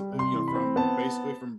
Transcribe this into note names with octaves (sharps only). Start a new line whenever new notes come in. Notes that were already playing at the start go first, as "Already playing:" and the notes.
Already playing: G3
C3
C6
E3
B5
C4
B3 A5